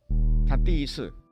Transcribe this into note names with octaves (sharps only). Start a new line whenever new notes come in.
D#1